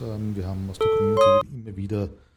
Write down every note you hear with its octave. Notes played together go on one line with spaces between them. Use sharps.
A4
C#5 C6 D#6